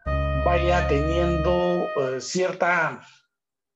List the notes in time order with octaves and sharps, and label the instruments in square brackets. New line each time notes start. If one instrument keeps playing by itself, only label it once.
[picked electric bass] C#2 [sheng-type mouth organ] D#5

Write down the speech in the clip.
vaya teniendo eh, cierta,